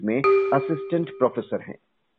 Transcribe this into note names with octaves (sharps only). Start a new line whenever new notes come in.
G4